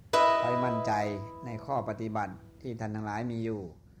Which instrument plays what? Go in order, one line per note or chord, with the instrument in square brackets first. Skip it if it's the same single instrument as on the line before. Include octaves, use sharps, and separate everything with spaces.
[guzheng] E4 B4 D#5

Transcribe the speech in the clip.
คอยมั่นใจในข้อปฏิบัติที่ท่านทั้งหลายมีอยู่